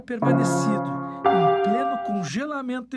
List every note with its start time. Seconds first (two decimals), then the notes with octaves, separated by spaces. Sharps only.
0.22 C#3 F3
1.24 G4 F5